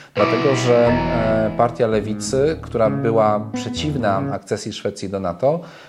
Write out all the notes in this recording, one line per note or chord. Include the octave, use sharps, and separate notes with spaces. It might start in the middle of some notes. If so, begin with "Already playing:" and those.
B1 B2 E4 B4 D6
E1 E3 D#5 A#5
A1
G#2
D1
C#3
A2
B3
E2
A2
C#3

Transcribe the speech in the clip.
dlatego że e, partia lewicy, która była przeciwna akcesji Szwecji do NATO,